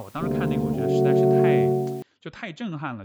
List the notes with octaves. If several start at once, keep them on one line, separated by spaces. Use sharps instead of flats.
D2 C3 G3 A#3
C#3 F#3 A3 F#4